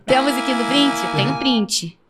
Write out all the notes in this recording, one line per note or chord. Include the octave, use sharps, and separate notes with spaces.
A#3 E4 G#5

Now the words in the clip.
Tem a musiquinha do print? Eu tenho print.